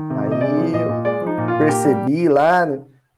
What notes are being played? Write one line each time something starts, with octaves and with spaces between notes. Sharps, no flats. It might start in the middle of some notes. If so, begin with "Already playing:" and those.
Already playing: D#3
C3
C3
D#5
G#3 D5
F3
A#2 D#5
A#2
G#3 D5
F3
D#4
A#2
F4
A#2
A#3 G4
G3